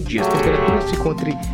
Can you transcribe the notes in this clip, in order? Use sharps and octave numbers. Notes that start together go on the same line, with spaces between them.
F#3 A3 G4 G#4